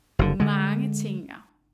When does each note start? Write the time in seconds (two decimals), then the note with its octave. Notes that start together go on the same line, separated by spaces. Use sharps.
0.19 F#1 D3
0.40 D3 G#3